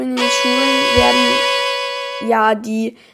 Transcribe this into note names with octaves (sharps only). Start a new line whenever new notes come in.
B4 C#5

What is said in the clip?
in den Schulen werden ja die